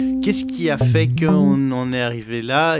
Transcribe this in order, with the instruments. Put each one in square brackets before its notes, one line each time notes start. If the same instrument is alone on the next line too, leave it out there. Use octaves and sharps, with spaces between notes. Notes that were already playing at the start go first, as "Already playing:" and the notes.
Already playing: [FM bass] C4
B3
A3
B2
A2
B2
E3
F#3
G3